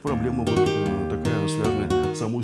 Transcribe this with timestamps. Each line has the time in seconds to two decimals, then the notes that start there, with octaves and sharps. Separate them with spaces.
0.07 D#2
0.47 D#3 G4
0.56 F#4
0.66 G4
0.86 D#2
1.25 D#3
1.64 D#2 F#4
1.90 F#4
2.03 D#3